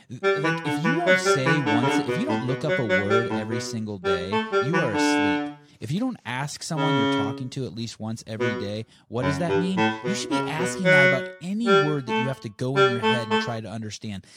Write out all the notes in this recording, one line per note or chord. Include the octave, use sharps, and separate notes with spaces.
G3
E3
D3
E3
F#3
G3
E3
D3
C#3
D3
B2
A2
B2
F#3
F#3
G3
A2
B2
G3
A3
G3
E3
D3
C#3
B2
F#2
G2
A2
B2
C#3
B2
F#3
G3
A3
G3
A3
A3